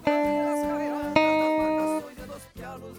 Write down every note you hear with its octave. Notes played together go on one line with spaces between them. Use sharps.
D4
D#4